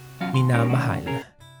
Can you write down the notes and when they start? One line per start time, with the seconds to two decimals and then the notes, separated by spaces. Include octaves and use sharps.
0.20 E2 F#3 C#4 F4 F#4 F5
0.34 D#2 C6
0.53 G#3 C#4 D#4 G4 A#4 C#5
0.69 D#3 A3 C#4 D4 F#4
1.06 C#4 G#4 A#4